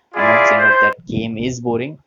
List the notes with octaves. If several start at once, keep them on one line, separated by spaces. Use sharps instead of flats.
E4 F4 G#4 D5
C5